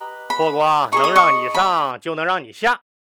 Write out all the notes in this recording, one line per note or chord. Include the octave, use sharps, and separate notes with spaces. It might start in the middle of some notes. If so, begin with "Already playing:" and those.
Already playing: G4 B4 D#5 A#5
B5
D#4 G#4 D#5 C#6
D#6
C#6
B5